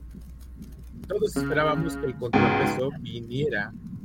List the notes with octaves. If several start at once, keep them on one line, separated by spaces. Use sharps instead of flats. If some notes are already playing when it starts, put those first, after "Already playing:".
C#3
C#2 G#2 B2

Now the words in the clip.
todos esperábamos que el contrapeso viniera,